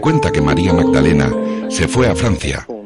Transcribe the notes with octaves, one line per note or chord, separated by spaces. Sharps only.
D3 A4
C4
C4 A#4
A3
A3 C5
C4
D#2 A#4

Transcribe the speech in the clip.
cuenta que María Magdalena se fue a Francia